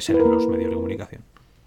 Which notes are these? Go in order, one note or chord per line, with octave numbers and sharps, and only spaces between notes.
E4
B4
A#4
A#3